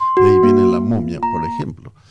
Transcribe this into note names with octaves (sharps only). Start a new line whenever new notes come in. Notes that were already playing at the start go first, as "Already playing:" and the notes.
Already playing: C6
F#4
A#3
A#3
F4
A#3 A#5